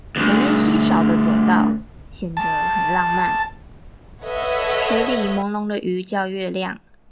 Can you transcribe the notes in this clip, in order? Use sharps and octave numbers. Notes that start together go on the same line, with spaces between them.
D2 G2
A5
A4 B4 C#5 D#5 E5 F#5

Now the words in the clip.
人烟稀少的走道。显得很浪漫。水里朦胧的鱼叫月亮，